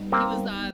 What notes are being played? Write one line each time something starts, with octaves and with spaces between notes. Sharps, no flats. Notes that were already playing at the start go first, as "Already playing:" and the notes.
Already playing: G3 B3 D#4
A#3 C4